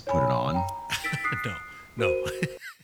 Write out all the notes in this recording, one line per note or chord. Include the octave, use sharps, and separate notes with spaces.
C#5 G#5 B5
G5 A#5
E6 A6 B6 D7
D#6 F#6 C7
F#4 A#4 C5 D#7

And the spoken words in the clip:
put it on. no, no.